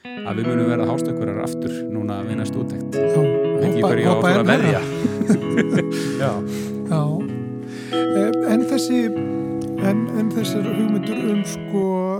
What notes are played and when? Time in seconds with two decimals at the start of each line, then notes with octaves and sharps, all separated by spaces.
0.05 B3
0.17 G#3
0.30 F#3
0.43 B2 E3 B3 E4 B4 E5
2.20 B2
2.30 G#2 C#3
2.93 C#3 E4 G#4 C#5 E5
3.04 E3
3.14 C#3
3.24 E3
3.34 C#3
3.44 E3
3.55 C#3
3.66 E3
3.77 C#3
3.87 E3
3.97 C#3
4.08 E3
4.19 C#3
4.29 E3
4.39 C#3
4.50 E3
4.60 C#3
4.71 E3
4.81 C#3
4.92 E3
5.02 G#2 C#3
5.35 C#3
5.41 B2 E3 G#3 C#4 E4 G#4 B4
6.05 C#3
6.13 B2
6.21 G#2 C#3
7.20 C#3
7.28 B2
7.92 E4 B4 F#5
9.16 G#2 C#3
9.78 B2 E3
10.41 C#3 F#3 E4 C#5 E5
10.65 G#3
10.72 C#3 F#3
11.03 G#3
11.12 B3
11.20 E3 G#3
11.30 F#3
11.35 E3 G#3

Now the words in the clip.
að við munum vera hástökkurar aftur núna við næstu úttækt. Já. Veit ég hverju á að veðja. Já. Já. E, en þessi, en, en þessar hugmyndur um sko